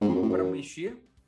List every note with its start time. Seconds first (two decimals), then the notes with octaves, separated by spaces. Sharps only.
0.01 G#2
0.08 F2
0.15 F#2
0.22 A2
0.29 F#2